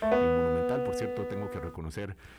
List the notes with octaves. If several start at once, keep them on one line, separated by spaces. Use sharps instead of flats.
A3
B3